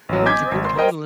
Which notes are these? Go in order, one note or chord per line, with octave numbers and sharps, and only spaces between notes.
A1 F#3
D#5 G#5 D6 G6 G#6 B6
G#1
C6
A#4 C5 D#5 G5